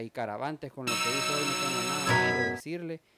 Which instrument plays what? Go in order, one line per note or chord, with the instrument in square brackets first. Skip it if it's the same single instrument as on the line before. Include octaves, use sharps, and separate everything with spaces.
[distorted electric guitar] F#3 D#4 [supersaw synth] E6
[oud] F#2 B2 A#4 [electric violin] G#6 B6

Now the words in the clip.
Y Caravantes con lo que hizo hoy no tengo nada más que decirle